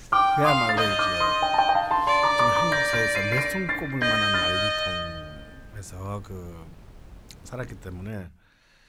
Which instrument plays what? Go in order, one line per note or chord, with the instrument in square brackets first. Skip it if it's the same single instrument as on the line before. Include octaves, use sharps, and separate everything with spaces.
[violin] G5 [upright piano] D6 F6
[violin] F5 [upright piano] C6 D#6
[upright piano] A6
[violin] D#5 [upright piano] D#6 G6
[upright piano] D6 F6
C6 D#6
G5
A5
G5
G5
F5 A5
A5 C6
[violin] D5 [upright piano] A5 C6
[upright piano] A#5 D6
A#5 D6
A#5 D6
G6 A#6
A#6 D7
C7 D#7
C7
A#6 D7
A6 C7
[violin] D#5 [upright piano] G6 A#6
[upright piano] F6 A6